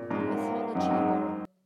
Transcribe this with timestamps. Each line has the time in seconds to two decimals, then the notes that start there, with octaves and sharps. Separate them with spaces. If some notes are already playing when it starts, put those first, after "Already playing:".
Already playing: A#2
0.11 G#2
0.26 C#2 C3 F#3 A#3
0.74 F#2 D#3 F#3 C4 D#4 F#4
0.91 G#2